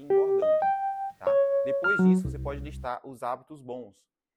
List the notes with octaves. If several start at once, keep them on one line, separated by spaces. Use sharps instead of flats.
G4
D#5
G5
C#5
F6
F#3
C2